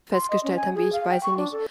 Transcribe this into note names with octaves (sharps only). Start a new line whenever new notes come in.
C6
D#5
C#4
G#5
G#4
F5
G5
C#6
D4
A4